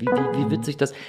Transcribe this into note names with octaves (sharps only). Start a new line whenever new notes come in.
B4
B3
G#4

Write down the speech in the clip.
Wie, wie, wie Mhm. wird sich das